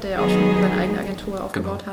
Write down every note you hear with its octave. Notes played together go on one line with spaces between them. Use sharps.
D#3 F#3 B3 D#4 G#4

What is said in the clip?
der ja auch schon seine eigene Agentur aufgebaut genau.